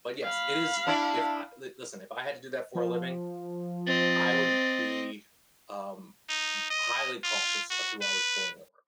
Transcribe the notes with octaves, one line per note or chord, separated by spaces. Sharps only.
F5 B5
D4 E4 D5 A5
F3
C4 D#5 A6
D#4
D#5
F4
F#4
B4